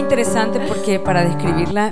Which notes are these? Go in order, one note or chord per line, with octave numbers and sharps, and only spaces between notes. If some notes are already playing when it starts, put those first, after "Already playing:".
Already playing: G3 C#4
G3
G3
D3
D#2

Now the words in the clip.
interesante porque para describirla